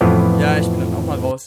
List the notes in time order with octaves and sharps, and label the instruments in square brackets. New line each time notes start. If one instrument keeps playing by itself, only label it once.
[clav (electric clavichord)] F2 A2 E3 F3 B3